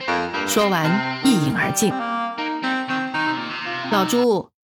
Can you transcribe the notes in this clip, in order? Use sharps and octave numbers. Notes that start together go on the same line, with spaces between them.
C4
F2 A#3
G2 A#3
A#3
C4
C3 C4
D#3
G3
C4
A#3
A#3 D#4
G3 C4
D#3 C4
D#3 D#4
C3
A#2
C3
F4
C4
D#4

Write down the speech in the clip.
说完一饮而尽。老朱，